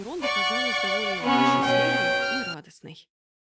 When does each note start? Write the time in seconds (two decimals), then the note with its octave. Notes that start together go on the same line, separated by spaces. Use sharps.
0.23 D5 F#5 C#6
1.24 C3 B3 C#4 C#5
1.64 B2 C#4 G5
2.21 F6